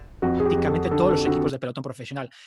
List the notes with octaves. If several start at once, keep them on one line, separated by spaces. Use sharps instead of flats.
F2 F#4
G#4
G4
F2
A4
D3 A4
A4
D3 F#4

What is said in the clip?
prácticamente todos los equipos de pelotón profesional